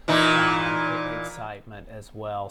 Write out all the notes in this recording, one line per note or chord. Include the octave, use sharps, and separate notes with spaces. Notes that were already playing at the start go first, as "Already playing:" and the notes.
A#2 E3 D#4